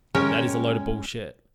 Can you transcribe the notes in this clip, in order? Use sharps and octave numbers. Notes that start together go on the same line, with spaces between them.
G#3 C#4 A#4 C#5 G5